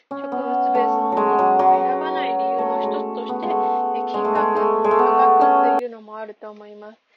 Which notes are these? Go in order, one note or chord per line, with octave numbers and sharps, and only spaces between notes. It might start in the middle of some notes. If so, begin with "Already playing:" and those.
C#4
B3
A3
F#3 G#3
F#3
F#3
A3
G#3 A3
B3
G#3
A3
G#3
A3
G#3
A3
G#3
A3
B3
C#4